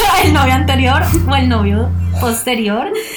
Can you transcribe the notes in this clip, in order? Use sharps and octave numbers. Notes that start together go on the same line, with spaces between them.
F2 G#2 D3 C#4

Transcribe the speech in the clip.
el novio anterior o el novio posterior,